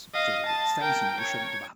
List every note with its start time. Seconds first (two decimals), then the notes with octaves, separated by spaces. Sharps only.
0.14 D#5 F5
0.46 A5
0.81 A#4 G5
1.18 C#5